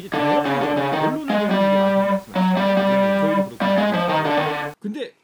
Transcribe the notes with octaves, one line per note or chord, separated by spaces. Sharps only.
D3
C#3
D3
C#3
D#3
G#3
G3
F#3
G3
G3
G3
G#3
F3
D#3
D3
D#3
D3